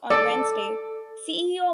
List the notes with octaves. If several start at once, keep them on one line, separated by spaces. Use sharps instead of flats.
A4 D5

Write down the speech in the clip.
on Wednesday, CEO